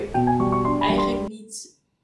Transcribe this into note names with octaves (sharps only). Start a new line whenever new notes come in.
B2 G5
G#5
G3 C#6
C#6
D4 C6
B5
G3
C6